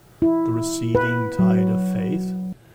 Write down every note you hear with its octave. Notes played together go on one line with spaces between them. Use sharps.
E4
B4
F#3